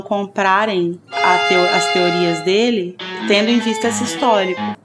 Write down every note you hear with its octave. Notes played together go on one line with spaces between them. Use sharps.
G#4 F5 F6 C7
F#3
A2
G3
A3
A4
G#2
E3
B3
C5
G#2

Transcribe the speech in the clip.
comprarem a teo- as teorias dele, tendo em vista esse histórico.